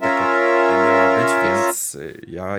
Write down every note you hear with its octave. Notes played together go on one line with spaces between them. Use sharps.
C#4 F4 A#4 E5